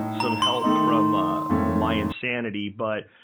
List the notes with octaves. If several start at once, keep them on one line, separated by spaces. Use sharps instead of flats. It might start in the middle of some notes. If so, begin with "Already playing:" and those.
Already playing: A2 A3 D#4
A#5
C6
D#3 A3 D#4
F2 D#3 A3 C#4